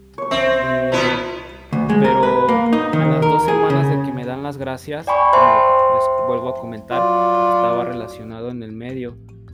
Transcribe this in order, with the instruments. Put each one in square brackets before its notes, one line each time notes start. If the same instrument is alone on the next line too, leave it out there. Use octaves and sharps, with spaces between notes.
[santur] C#5 C#6
[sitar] C4 [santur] E5
[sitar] A#2 B3 E4
[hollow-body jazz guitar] D2
G#3
A#4
B4
A#3
D#4
D#3
A#4
G#4
C#3
[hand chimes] D5 G5 G#5 B5 C#6
C5 E5 G5 A5 C6
[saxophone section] F#3 F4 D5